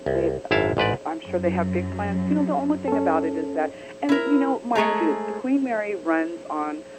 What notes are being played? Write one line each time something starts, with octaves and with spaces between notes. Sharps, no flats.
C2
G#1 F#2 E4 F5 A5
A1 G#2 B4 D5
F#2
C#4 A4
E4 A#4
G#3 A3 G#4 A#5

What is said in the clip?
They, I'm sure they have big plans. You know, the only thing about it is that, and you know, mind you, the Queen Mary runs on,